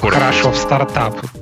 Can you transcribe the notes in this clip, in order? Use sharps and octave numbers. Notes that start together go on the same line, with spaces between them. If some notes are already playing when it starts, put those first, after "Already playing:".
G#3 C4 D4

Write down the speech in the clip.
Хорошо, в стартап.